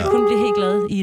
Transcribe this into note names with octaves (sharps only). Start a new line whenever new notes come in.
G4
G#4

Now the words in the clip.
Ja. ja. kun blive helt glad i